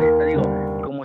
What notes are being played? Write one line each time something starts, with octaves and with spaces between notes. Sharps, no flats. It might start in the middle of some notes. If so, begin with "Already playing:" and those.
Already playing: D#2 A#4
D3 G3 D4